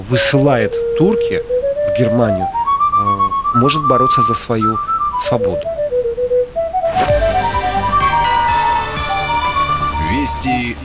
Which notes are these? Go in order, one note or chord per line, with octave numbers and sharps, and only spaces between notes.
C#5
D5
C#5
B4
A#4
B4
C#5
D5
D5
E5
G5
A#5
C#6
D6
D6
C#6
C#6
C#6
D6
E6
D6
C#6
D6
E6
D6
E6
D6
B5
D5
B4
D5
E5
D5
B4
A#4
B4
B4
E5
F#5
E5
F#5
D5
E5
F#5
A#5
B5
F#5
G5
B5
D6
C#6
A#5
G5
A#5
B5
C#6
D6
D6
A#5
F#5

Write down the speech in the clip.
высылает турки в Германию, э, может бороться за свою свободу. Вести